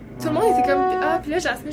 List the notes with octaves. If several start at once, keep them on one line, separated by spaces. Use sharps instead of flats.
B2
B3
F#4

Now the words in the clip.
Tout le monde était comme. Ah, puis là, Jasmine,